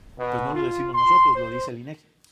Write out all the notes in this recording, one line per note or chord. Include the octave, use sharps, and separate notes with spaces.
B2
F4
C6
C5